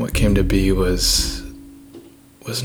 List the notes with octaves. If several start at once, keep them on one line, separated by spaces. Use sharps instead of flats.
E1 C#4
C#4 E4